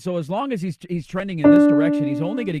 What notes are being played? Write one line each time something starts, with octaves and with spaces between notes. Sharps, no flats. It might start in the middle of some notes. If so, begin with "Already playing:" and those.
D4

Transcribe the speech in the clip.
so as long as he's he's trending in this direction, he's only going to